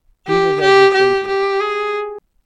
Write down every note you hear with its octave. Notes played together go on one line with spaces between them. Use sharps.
G4
G4
G4
G4
G#4